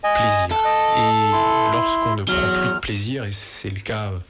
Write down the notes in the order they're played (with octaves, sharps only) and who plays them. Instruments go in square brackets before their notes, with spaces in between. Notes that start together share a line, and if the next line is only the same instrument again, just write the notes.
[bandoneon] D#5 G#5
[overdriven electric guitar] A4
[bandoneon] D#5
E4 C6
[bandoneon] E2 F6 [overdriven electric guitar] F#3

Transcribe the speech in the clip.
plaisir. Et lorsqu'on ne prend plus de plaisir, et c'est le cas